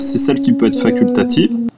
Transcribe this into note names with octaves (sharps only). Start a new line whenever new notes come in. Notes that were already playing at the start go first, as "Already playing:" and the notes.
Already playing: C#4
B3
A#3